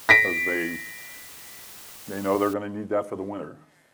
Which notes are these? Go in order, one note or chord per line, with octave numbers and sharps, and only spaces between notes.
A#6 B6 D7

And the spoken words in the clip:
because they, they know they're going to need that for the winter.